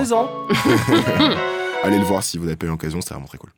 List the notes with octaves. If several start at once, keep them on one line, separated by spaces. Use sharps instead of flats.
C#3 E3 A3 C#6
G#5 B5
G#1 C#5 D#5 F6
F#4 C5 E5 F#5 A#5
E4 B4 A#5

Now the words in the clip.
Présent. Allez le voir si vous n'avez pas eu l'occasion, c'est vraiment très cool.